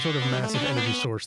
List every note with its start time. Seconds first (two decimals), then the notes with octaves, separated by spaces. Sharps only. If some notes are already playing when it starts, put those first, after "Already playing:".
Already playing: D3
0.22 B3
0.33 G3
0.44 A3
0.55 E3 D4
0.63 B3
0.66 C#4
0.76 B3 D4
0.87 C#4